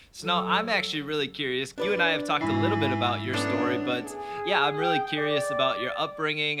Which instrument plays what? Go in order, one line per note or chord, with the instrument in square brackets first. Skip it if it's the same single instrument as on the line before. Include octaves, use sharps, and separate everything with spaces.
[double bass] F#3 [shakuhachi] A4
[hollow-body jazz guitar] D4 B4 D5
[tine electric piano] G#2 B5 C7 [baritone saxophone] E3
[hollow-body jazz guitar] A3 B3 C#4 [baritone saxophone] D4
[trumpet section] G#4
G5
D5